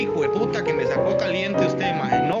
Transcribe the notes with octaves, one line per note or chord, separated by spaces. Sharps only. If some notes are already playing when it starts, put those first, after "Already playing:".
Already playing: G2 D3 F#3 G#4 A#4
A4
G#4
D#2 C#3 F3
A#4
B4
C5
F2 C3 F3 G#3 C4 C#5
D5
C#3 F#3 B3 D#4 G4 D#5
G5
D3 F#3 B3 E4 F#5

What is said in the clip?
hijo de puta que me sacó caliente usted, madre. No